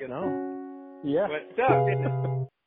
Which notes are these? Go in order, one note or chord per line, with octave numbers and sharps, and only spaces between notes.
C#4 F#4
C3 G#4 B4 F5